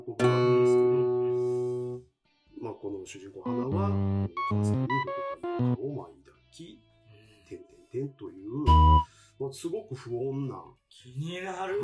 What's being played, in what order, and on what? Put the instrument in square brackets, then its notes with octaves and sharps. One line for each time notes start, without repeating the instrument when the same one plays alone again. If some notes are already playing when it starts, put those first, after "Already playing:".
[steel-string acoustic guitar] B2 F#4
[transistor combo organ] B3
G2
C#6
G#2
C3
B5
C#5
F4
B2
[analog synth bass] D#2 [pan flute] B5